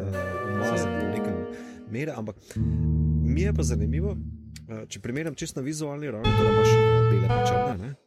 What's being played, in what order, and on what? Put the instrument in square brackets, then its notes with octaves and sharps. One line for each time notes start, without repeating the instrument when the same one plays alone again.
[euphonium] B2 [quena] D5
[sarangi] A#3 [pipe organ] D#4
[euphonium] G#3 [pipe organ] B3
[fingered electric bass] D#2 A2
[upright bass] A#1 G#2 [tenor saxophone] A4
[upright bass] A3
A#2
[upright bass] C3 G3 [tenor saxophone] B3